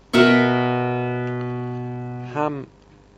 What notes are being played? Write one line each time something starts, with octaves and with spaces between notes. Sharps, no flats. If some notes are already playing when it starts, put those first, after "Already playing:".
B2 A#4 E5 C#6